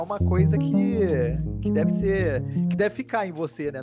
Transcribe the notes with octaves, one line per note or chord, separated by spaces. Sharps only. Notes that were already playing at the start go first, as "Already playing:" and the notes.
F2
D#3
C#4
G3
F2
D#3
A#1
G#2
G#3
F3
A#1
G#2
C#3
F3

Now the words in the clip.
uma coisa que que deve ser. que deve ficar em você, né?